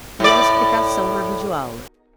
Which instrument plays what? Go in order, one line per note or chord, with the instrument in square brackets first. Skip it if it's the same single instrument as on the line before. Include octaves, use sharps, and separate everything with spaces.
[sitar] A2 D5